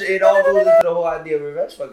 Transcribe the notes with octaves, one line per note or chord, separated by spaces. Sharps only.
E5
D5
C#5
D#5
E5